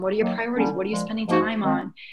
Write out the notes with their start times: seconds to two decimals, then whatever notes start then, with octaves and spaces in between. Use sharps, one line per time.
0.20 D#3 F#3 A#3
0.56 D3 G3 A#3 C#4
0.91 A#2 F3 G#3
1.27 G#2 F3 A#3 D#4 F#4
1.62 D#3 G#3 C4